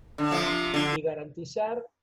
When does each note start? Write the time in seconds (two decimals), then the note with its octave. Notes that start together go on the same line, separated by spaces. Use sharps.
0.18 D3
0.31 C3 F3
0.74 D3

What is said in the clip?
y garantizar